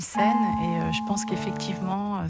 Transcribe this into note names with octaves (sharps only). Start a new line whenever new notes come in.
A3 G#5 C6
D3 E5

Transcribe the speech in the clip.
scène. Et je pense qu'effectivement,